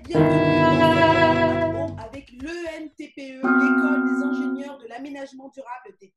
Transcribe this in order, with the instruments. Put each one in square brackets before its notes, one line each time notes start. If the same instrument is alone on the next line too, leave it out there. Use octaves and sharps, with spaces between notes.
[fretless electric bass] G1 D#3 [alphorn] B2 [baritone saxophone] E4
[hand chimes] B3 C4 F#4 G5 D#6 F6